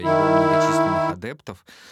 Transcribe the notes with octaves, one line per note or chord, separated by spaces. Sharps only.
D#3 E4